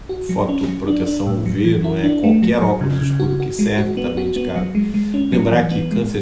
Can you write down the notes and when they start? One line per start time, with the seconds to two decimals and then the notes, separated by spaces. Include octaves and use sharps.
0.09 F#4
0.29 F#3
0.49 C#4
0.68 F#3
0.88 D4
1.06 D4
1.27 A2
1.46 F#3
1.65 E3
1.84 E4
2.03 D4
2.24 A3
2.42 F#3
2.62 F#3
2.81 C#3
3.01 C#3
3.20 F#4
3.40 F#4
3.59 G#3
3.78 F#4
3.97 B3
4.17 F#4
4.36 B3
4.56 F#3
4.75 G#3
4.94 G#3
5.14 C#4
5.32 F#3
5.52 E3
5.71 B3
5.91 G#3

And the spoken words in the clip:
fotoproteção UV, não é qualquer óculos escuro que serve, que está bem indicado. Lembrar que câncer